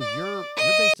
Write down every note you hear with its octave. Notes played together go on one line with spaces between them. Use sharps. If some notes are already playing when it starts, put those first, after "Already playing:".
Already playing: D5
D#5